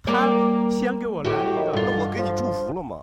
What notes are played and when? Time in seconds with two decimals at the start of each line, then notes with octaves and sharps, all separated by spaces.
0.07 G3 A#3 D5
1.25 A2 F#4 G4
1.56 D#3
1.73 G2 D3 F4
2.19 F3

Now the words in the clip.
他先给我来了一个，那我给你祝福了吗？